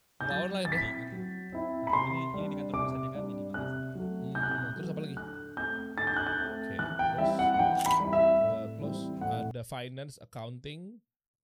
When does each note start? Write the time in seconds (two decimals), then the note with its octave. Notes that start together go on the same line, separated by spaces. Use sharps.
0.21 G6
0.30 F#3 A6
0.65 A6
0.72 C4 E4 B6
1.12 F#3
1.52 C4 E4
1.87 B5
1.93 C3 C6
2.34 G3 D4
2.73 C3 D6
3.14 G3 D4
3.54 C3 F#6
3.95 F#3 A3
4.35 C3 G6
4.43 F#6
4.51 G6
4.76 F#3 A3
5.16 D3 F#6
5.57 A3 C4 G6
5.97 D3 A6
6.07 G6
6.16 F#6
6.27 G6
6.38 A3 C4
6.79 E3 F#6
6.99 G5
7.18 G3 C4 E4 E5
7.39 F#5
7.54 F#5
7.59 E3 G5
7.86 B5
8.00 G3 C4 E4
8.13 E5
8.40 A2
8.81 E3 G3 C4 E4
9.21 A2 F#5